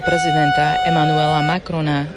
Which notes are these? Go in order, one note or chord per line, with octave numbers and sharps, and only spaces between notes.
F#5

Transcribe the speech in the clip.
prezidenta Emmanuela Macrona